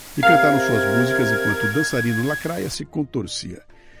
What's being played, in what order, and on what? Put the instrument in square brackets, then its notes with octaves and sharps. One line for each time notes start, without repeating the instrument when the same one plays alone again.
[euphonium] C3 [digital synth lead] A#4 [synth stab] F5 [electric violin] G#6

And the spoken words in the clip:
e cantaram suas músicas enquanto o dançarino Lacraia se contorcia.